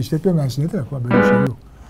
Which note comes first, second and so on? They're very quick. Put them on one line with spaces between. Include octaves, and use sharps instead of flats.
G3 B3 G#3